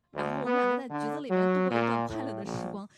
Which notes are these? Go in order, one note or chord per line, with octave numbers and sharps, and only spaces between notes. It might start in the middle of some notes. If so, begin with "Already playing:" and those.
D2
B3
D3
F#3
A#2
A2
A#1